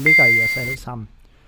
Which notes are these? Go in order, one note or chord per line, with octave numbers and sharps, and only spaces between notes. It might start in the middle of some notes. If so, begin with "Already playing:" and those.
C7